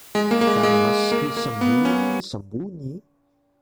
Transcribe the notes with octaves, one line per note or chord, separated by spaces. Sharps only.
G#3
A#3
A#3
G#3
G#3
A#3
A#3
B3
C#4